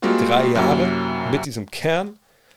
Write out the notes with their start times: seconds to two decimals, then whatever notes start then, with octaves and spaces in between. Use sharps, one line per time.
0.02 G3 G#3 A#3 C4 F4 F#4
0.55 F#2 C3 F#3 A#3 E4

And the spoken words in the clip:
drei Jahre mit diesem Kern.